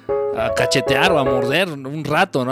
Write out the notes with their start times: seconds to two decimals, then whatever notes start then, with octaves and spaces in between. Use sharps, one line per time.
0.09 G#4 C#5
0.38 E5
0.48 C#5
0.58 B4 E5
0.86 G#4 C#5
1.06 B4 E5
1.26 G#4 C#5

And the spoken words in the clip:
a cachetear o a morder un rato, ¿no?